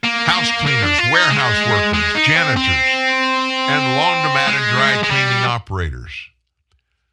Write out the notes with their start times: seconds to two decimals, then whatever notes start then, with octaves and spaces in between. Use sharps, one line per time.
0.04 A#3
0.66 A#3
0.83 D4
0.99 F4
1.15 D#4
1.30 G#3
1.94 G#3
2.15 D#4
2.36 C4
2.56 C4
4.47 G#3
5.03 G#3
5.10 G3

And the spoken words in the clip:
house cleaners, warehouse workers, janitors, and laundromat and dry cleaning operators.